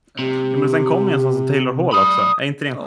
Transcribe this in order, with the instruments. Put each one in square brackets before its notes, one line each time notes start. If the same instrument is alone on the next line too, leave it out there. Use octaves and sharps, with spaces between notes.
[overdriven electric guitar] C3 [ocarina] G4
[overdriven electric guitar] D5 B5 [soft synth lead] D#6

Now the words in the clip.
Um, ja, men sen kommer ju en sån som Taylor Hall också. Är inte det en Ja.